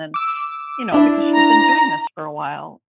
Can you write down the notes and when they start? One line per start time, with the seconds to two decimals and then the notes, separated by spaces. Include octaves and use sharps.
0.14 D6 E6
0.92 D4 E4
1.35 A#5